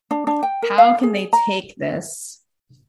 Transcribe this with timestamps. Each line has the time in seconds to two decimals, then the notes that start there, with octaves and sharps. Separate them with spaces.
0.11 D4
0.27 D4
0.43 G5
0.62 A#4
0.78 F5
1.03 G#4
1.33 A#5